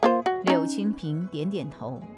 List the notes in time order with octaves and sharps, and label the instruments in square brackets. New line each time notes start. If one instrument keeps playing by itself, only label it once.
[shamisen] A#3 F4 C5
F#4
C#4 D#4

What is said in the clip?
柳青平点点头，